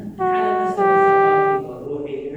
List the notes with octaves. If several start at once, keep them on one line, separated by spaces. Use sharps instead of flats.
F#4
G4